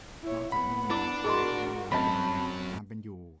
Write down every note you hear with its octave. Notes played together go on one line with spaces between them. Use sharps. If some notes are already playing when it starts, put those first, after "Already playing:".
E4 C#5
B3 F#5 B5
D4 E4 A#4 D6
F#4 G#4 A#4 D#5 C6
F#2 F#3 C4 C#5 D#5 E5 A5 B5